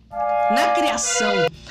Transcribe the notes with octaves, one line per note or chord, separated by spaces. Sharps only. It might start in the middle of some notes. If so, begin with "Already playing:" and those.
D5 F5 G#5
B4 F5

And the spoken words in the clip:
Na criação,